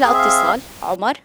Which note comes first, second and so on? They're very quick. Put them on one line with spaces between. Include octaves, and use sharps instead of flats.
G#4 C4 E5 F5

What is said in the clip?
لاتصال عمر